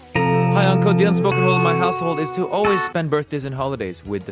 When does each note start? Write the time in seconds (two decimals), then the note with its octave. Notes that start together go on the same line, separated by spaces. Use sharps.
0.15 C3 F3 A4 A#5
1.32 F#4
2.65 F#4 A4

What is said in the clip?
Hi, Uncle. The unspoken rule in my household is to always spend birthdays and holidays with the